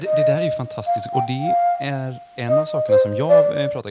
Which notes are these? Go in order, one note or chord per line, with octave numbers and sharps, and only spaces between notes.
D#5
F5
G5
F5
D#5
C5
D5